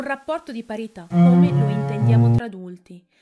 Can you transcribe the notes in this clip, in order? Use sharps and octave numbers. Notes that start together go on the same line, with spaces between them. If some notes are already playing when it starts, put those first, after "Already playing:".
F3
C#3
A#2